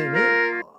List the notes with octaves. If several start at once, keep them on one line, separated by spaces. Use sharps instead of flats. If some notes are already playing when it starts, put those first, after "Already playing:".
Already playing: A#3 F4
A#4